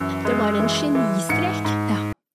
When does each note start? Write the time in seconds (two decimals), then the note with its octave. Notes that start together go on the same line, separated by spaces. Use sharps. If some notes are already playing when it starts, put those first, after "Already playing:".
Already playing: F#2 E3
0.25 G#3
0.59 E3
0.95 E3
1.29 G#2 C#7
1.65 G#2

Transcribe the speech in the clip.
Det var en genistrek. Ja.